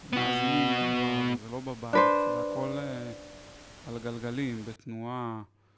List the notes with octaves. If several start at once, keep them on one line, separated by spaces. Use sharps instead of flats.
B3 F#4
D4 B4 C5